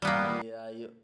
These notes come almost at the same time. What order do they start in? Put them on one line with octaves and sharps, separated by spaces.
G3 B3 A#3